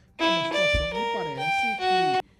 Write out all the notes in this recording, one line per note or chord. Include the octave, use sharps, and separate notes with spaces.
E4
D5
A#4
G5
F#4